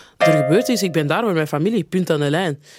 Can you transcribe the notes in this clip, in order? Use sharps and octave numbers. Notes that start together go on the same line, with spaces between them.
C5 D5 D#5 F5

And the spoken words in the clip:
er gebeurt iets, ik ben daar met mijn familie, punt aan de lijn.